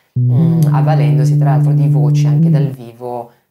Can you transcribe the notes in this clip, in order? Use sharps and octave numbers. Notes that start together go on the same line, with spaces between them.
B2
E3
D3
E3
D3